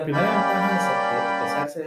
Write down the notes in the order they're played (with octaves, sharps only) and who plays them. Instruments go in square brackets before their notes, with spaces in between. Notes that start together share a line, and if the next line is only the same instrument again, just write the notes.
[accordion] G3 A#3 C#4 D5 G5 B5